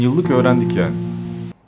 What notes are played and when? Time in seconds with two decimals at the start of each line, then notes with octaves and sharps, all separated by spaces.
0.25 A#2 F3
0.45 A#2
0.65 A#2
0.85 A#2
1.04 A#2
1.25 A#2